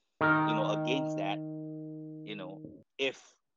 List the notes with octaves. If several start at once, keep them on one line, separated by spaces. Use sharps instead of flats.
D#3 A#4